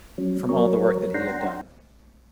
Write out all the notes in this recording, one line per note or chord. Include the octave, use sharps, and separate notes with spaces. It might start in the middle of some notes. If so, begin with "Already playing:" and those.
F#3 C#4
F#3 A#4 C#5
D4 F#5 G5 A#5 C6